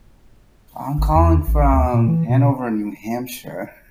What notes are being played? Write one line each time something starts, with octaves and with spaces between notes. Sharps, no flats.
G#1
E2
A1
D2
A#2
E3
B2